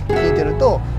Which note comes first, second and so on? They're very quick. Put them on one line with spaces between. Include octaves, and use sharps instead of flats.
G#4 F#4 E5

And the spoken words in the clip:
聞いてると